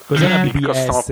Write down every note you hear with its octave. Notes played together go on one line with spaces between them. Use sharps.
D#3
D3
F#3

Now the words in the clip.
Cos'è una di cosa stiamo BBS?